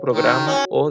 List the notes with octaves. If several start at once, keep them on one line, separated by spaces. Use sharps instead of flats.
D#3
C#4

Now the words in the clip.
programa o